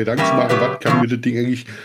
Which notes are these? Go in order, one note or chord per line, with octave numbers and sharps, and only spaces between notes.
E3 G3 A#3 C#4 E5
C#3 F#3 G4 B4 E5
A2 C#3 E3 C#4 F4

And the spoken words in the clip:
Gedanken zu machen, was kann mir das Ding eigentlich